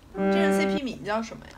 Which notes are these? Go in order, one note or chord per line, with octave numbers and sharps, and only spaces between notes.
G3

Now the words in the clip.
他们真人 CP 名叫什么呀？